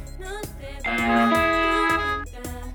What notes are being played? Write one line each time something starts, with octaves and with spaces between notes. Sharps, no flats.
A#2 F5
G#4
E4
G#4